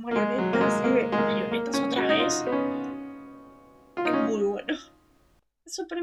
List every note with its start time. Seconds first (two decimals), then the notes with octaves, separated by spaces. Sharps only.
0.11 A#3
0.16 G#3
0.38 F#3
0.53 A#3
0.61 G#3
0.84 A#3
1.12 G#3
1.18 A#3
1.51 A#3
1.74 C#4
1.96 F#4
2.09 D#4
2.19 F4
2.47 B3
2.52 C#4
3.97 F4
4.05 D#4
4.13 C#4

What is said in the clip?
marionetas y de. ¿Marionetas otra vez? Es muy bueno. Super